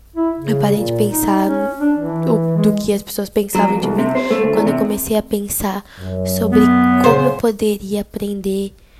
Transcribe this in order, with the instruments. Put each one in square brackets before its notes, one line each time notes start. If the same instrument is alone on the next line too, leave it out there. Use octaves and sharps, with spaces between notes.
[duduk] E4
C#3
A#2
D#4
C#4
D4
E3
G#3
[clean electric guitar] F#3
F2
C2
C3
C5
A3
D2
E2
C3
[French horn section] F#2
[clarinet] B3
[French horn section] C#3 [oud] C5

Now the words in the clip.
Eu parei de pensar o, do que as pessoas pensavam de mim quando eu comecei a pensar sobre como eu poderia aprender